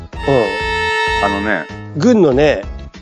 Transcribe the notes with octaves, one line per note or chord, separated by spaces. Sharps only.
A4 A#5